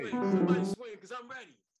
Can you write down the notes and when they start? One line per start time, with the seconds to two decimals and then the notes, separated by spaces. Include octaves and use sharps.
0.12 B3
0.22 G3
0.31 F#3
0.41 F3
0.50 F#3
0.59 G3